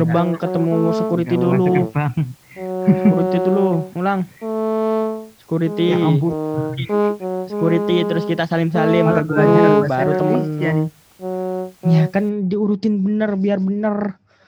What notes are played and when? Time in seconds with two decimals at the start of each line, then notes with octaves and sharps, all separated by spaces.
0.11 E3
0.41 F#3
0.72 A3
1.34 B2
1.65 A2
2.58 F#3
4.43 A3
5.66 G#3
6.28 D#3
6.89 G#3
7.21 F#3
7.52 G#3
8.75 A3
9.37 G#3
9.98 F#3
10.60 D#3
11.22 F#3
11.83 F#3